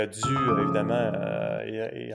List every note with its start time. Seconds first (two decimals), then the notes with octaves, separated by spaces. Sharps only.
0.23 C#3 E6
0.36 D#6
0.48 F3 A3 C#4 D6
0.60 D#6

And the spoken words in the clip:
a dû, euh, évidemment, il,